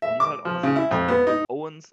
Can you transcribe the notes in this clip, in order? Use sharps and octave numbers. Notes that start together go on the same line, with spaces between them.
E5
D6
F3
C#3
E4
F2
B3
D#4